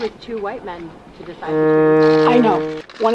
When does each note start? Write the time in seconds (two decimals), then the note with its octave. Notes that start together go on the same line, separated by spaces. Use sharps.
1.49 D#3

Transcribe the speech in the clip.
with two white men to decide between. I know. One